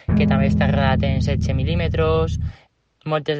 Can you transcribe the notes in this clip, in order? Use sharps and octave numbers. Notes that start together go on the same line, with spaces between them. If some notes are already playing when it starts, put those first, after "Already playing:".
D1 E2 E3 G#3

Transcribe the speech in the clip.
que també està rodat en 16 mil·límetres, moltes